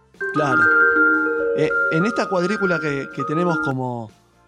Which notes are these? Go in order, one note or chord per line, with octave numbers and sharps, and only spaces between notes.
G4 G6
D#4 D#6
D#4 F6
A#4 G6
F6
G4 G6
D#4 F6
D#4
A#4
C#5
G4
C#5 F6
G4
C#5 D#6
G4
C#5 D#6
F6
G4 G6
A#4 F6
D#4
D#4
C#5
A#4 D#6
D#4
D#4 F6